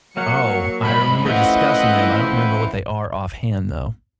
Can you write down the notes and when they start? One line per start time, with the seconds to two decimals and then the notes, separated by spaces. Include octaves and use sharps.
0.17 F#3 A#3 F5 F#5 C#7
0.84 C2 G#2 B5
1.26 E3 F3 A3 C4 C#4 E4 D#5 F#5